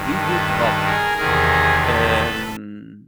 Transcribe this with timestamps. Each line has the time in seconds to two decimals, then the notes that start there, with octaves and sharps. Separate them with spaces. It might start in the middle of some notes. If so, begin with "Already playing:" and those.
Already playing: G2 D#3
0.21 A4 B4
0.53 A4 B4
0.86 G#4 A#4
1.18 E2 C3 D#3 G#4 A#4
1.83 A4 B4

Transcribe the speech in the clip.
Wie doet wat? Ehm,